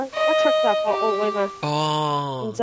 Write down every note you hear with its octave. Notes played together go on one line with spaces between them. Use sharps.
D#5
G4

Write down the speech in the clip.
我出杂货奥威嘛，唔哦，知。